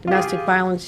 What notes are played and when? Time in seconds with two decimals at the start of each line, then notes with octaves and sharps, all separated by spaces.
0.07 F4
0.11 G4
0.15 G#4